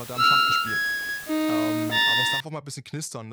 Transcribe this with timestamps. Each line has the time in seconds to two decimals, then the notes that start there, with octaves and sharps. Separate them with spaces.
0.16 E6 F6
0.68 G#6
1.27 D#4
1.92 A#5 A6